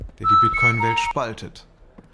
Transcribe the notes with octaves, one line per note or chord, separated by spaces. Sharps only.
E6
C#7
A#5